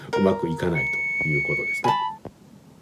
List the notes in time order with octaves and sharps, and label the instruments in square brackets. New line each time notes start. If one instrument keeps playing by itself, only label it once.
[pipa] A#4
[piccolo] C#7
[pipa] G#5 A5 [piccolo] B5